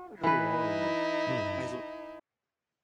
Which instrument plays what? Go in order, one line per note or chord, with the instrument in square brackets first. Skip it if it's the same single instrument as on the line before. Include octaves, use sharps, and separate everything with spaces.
[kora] E3 B4 [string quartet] D#4 E4